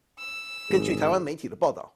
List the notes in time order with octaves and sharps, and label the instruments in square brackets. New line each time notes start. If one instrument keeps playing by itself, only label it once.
[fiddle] E6
[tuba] G#1 [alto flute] G#4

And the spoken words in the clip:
根据台湾媒体的报道。